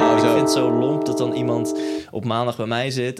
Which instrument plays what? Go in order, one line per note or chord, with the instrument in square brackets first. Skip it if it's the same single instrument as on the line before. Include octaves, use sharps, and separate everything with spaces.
[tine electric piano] D#4 G4 A4 E5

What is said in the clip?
Oh, ik zo. vind het zo lomp dat dan iemand op maandag bij mij zit...